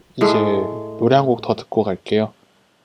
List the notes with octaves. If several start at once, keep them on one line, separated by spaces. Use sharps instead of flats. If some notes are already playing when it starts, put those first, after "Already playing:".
A2 G#3 A3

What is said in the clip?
이제 노래 한 곡 더 듣고 갈게요.